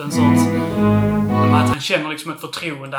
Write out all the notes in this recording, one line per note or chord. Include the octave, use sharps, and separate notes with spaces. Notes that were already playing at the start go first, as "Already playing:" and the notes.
G#2 E3 B3
G#1 G#2 G#3
G#2 G#3 B3 F#4